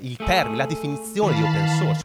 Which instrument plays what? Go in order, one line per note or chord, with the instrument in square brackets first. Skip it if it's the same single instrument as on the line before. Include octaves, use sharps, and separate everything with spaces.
[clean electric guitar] A3 G#4 A4
[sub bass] D#3 [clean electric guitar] E3 [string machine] F5 A5 B5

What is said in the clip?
il, termine, la definizione di open source,